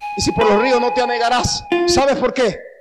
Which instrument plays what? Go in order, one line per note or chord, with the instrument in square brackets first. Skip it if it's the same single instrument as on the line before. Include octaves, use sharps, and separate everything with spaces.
[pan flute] G#5
[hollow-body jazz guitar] B4
F4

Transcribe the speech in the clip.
Y si por los ríos no te anegarás. ¿Sabes por qué?